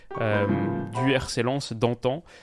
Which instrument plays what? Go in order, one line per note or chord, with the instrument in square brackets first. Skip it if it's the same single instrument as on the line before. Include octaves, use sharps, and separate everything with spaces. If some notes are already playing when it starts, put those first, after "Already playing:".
[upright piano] G4 C#6
A2 B3 B4 C5 B5 G6
A#2 C#3 E3 F3 G3
G4 C5 E5 F#5 B5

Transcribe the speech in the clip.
euh, du RC d'antan,